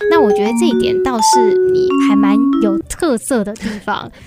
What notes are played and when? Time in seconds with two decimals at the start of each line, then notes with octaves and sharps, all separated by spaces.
0.01 G#4
0.30 G5
0.46 A#3
0.71 F#4
1.19 A5
1.33 F#4
1.90 C#4
2.53 E4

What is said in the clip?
那我觉得这一点倒是你还蛮有特色的地方。